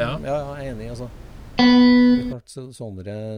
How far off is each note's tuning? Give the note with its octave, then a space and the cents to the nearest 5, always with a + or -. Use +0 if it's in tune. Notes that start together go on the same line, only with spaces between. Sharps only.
B3 +0